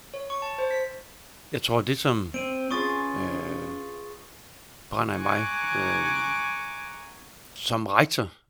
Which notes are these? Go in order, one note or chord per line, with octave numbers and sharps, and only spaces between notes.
C#5
C#6
A5
C5
B6
C4 D7 D#7
C#4 F4 G#4 B4 C#6 D#6 A6
F#5 G#5 A#5 C#6 D6 F#6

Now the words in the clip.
Jeg tror, det som øh, brænder i mig, øh, som rektor,